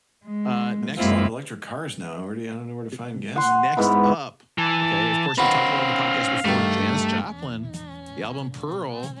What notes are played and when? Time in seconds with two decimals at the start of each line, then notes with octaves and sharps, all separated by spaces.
0.24 G#3
0.96 F#2 G#3 A#3 C4 E4 F4
3.36 F#5 C6
3.77 G#2 B3 E4
4.58 E3 A5
5.38 D#3 C#4 F#4 B4 C5 F5
6.45 G2 D#3 A3